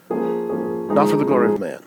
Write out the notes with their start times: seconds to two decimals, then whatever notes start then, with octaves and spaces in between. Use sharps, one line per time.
0.10 F3 A#3 C#4 G#4
0.49 F3 A#3 C#4 G#4
0.89 F3 G#3 D#4 G#4
1.27 F3 G#3 D#4 G#4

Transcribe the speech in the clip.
not for the glory of man.